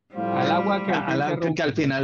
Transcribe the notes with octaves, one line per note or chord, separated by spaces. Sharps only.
A2 F3 G3 C4 F4 C5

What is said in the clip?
al agua que al, final, que